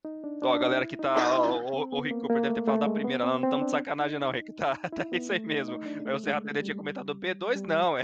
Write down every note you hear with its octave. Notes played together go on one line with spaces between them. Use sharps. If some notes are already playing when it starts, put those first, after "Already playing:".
D#4
D4
D4
D4
D#4
E4
D#4
D#4
E4
C4
B3
A#3
A#3
A3
A3
G#3
B3
C4
C4
D4
D#4
E4
B3
A3
D#4
D#4
D4
A3
G#3
G3
G3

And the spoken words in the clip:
Ó, a galera que tá. Ó, o, o Rick Cooper deve ter falado da primeira, não, não estamos de sacanagem, não, Rick. Tá, tá isso aí mesmo. Aí o Tele tinha comentado B2, não.